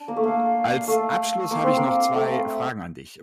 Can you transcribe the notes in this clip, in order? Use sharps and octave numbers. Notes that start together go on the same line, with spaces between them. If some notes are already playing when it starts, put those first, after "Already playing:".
Already playing: D4
A#3
A3
A#3 F5
A3
A#3 F5
C4
A#3
A3 E5
F5
E5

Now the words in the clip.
Als Abschluss habe ich noch zwei Fragen an dich.